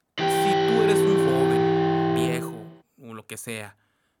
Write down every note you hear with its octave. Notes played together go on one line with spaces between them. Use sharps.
E3 G4